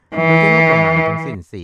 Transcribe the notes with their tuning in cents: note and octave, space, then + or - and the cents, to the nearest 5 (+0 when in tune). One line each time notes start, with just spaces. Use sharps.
E3 -25